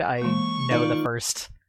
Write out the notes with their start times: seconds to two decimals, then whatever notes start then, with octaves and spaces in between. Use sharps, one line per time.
0.22 E3 G#3 A#3 C#6
0.71 D#3 F4 D5